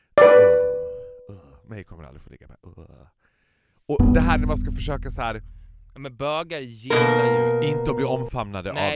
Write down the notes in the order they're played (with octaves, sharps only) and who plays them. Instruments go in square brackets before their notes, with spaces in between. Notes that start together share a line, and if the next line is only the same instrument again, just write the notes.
[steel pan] B4 D5
[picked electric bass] D#1 A1 G2 B3
[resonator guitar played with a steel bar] B2 A#3 A#4